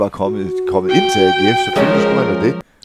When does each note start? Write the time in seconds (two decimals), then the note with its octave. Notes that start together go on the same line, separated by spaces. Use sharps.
0.25 F#4
0.89 G5
1.76 F3 G#3 C#4 A#4